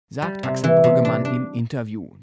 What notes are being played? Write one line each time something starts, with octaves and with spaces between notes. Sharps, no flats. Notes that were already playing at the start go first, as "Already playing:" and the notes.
G3
C3
E3
C3
D4
D4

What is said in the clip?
Sagt Axel Brüggemann im Interview.